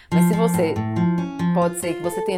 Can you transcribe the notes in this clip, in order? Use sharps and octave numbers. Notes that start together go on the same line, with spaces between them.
F3
F3
A2
A2
F3
C#4
F3
F4
F4
A4